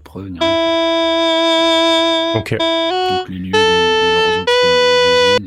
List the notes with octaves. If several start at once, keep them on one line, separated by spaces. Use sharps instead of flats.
E4
E4
F#4
A4
B4